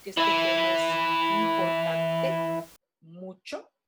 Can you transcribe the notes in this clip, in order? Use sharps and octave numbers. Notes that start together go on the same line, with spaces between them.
E3 E4